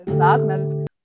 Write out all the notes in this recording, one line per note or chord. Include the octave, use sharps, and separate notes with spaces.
D3 A3 G4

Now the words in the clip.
inderdaad, met